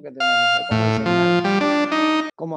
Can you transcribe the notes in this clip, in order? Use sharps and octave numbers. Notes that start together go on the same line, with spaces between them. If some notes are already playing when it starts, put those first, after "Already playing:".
F5
A2
F3
G3
D4
D#4